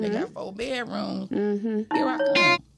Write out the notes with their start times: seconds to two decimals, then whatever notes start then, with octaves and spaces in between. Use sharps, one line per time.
1.91 D#4 E4
2.19 C#5
2.37 F4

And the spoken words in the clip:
They got four bedrooms. Mm-hmm. Here I come.